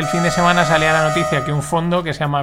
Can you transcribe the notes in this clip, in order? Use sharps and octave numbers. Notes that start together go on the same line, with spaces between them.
D#5 E5 F#5